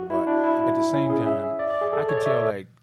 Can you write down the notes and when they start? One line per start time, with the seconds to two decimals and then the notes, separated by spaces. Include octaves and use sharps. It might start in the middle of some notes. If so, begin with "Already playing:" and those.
Already playing: F#4
0.10 E4
0.27 D4
0.43 E4
0.93 C#4
1.10 G#4
1.26 E5
1.59 D5
1.70 D5
1.81 G#4
1.93 A4
2.09 C#5
2.17 D5
2.26 E5